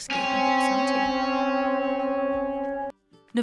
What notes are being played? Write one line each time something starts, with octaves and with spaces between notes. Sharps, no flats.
C4 C#4